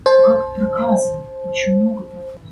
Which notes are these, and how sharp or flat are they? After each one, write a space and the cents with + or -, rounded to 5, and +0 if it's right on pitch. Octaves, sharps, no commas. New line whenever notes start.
C5 +15 A5 -30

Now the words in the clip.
как проказы. Очень много проказов.